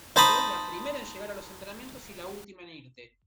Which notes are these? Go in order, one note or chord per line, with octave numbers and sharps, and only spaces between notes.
D#4 C5 A5 B5 D#6